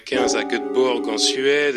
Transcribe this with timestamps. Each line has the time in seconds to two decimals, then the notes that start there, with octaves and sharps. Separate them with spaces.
0.15 C#4 D4 G4 G#4 F#5